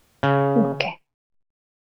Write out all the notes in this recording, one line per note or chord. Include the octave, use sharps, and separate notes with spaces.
C#3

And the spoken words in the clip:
Ok.